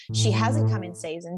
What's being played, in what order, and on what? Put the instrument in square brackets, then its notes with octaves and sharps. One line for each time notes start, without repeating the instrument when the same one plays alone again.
[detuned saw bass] A2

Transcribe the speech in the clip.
She hasn't come in season.